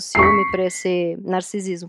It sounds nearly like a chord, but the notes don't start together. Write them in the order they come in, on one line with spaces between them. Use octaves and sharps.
C7 C#6 B6